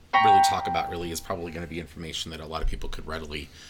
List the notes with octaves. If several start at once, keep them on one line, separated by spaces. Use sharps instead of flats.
G5 A#5 B5 C#6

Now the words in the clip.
really talk about really is probably going to be information that a lot of people could readily